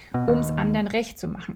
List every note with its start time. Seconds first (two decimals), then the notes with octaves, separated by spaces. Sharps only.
0.14 B2
0.28 D#2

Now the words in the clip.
um es anderen recht zu machen.